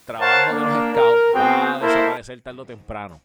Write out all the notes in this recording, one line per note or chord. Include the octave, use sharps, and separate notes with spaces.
A#4 C5 C#5 F5 F#5 A5
A#3 D4
A#4
B3 C4 F#4 G#4 G5
A#3 E4 A4 A#4 C5